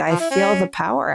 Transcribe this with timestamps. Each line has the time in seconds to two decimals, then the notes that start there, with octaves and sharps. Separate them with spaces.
0.10 F3
0.20 E4
0.31 C#4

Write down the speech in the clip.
I feel the power.